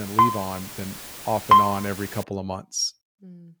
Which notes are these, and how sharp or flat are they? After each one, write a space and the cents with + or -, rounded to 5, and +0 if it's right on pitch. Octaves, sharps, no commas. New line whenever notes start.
C6 -25
C6 -5